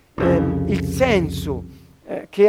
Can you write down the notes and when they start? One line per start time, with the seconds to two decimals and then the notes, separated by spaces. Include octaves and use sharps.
0.18 C2 F2 C#3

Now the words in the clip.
ehm, il senso eh, che